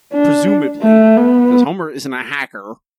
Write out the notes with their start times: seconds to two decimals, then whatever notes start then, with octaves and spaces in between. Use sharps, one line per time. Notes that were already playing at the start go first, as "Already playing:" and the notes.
0.13 D4
0.82 A3
1.17 B3